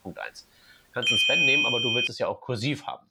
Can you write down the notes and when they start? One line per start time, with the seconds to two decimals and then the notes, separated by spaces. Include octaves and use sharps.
1.02 D#7 G7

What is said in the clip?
Punkt eins. Kannst einen Span nehmen, aber du willst es ja auch kursiv haben.